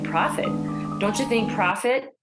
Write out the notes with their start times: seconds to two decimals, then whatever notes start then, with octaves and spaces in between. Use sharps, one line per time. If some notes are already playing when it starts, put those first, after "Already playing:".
Already playing: D#3 G#3 B3 D4
0.44 D#3 G#3 B3 D4 D#6
0.68 D6
0.85 D6
0.92 D#6
1.06 G#5
1.14 A#5
1.38 D#3 G#3 B3 D4 G#5